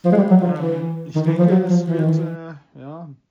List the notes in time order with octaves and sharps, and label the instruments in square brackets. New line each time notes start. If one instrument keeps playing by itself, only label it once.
[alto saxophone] F3
G#3
G3
F#3
F3
E3
D#3
E3
F3
F#3
F3
E3
D#3
E3